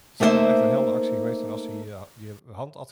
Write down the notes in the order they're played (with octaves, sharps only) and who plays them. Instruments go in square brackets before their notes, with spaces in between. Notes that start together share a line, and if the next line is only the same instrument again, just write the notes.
[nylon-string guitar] A3 A#3 D#4 F#4 C5 E5